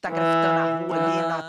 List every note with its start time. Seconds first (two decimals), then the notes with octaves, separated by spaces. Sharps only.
0.11 E3
0.90 E3